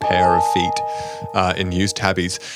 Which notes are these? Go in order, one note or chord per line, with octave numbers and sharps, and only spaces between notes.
A#4 D#5 G#5 A5